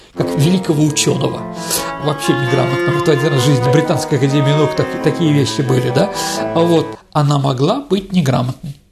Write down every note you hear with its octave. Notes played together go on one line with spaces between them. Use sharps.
F2
A#3
A2
A2
F3
A3
E3
C#4
C#4
F4
F3
F4
F4
D#3
B3
B3
D#3
A3
D#4
F#3
C4
A2
A2
A2
B3
G3
E3
A2
A2